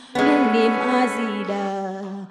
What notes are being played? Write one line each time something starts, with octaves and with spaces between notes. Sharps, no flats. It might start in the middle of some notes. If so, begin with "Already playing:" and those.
G#3 B3 C#4 A4 B4